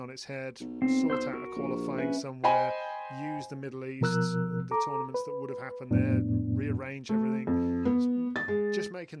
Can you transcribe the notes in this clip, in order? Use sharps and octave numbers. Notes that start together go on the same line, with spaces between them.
B1
B1 C4
C5 C6 E6
F#4 A#4
A#1
C#4 B4 E5
C5 D#5 G5 G#5 B5
B2 F3 A#4 E6 F#6
A4 A#5 D6
B4
F2 A2 F#3 B3 D4
A3
F2
B3
A6
G#3